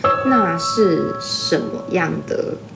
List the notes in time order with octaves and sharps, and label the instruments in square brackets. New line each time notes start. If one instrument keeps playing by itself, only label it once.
[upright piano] C#5 E6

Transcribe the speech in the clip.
那是什么样的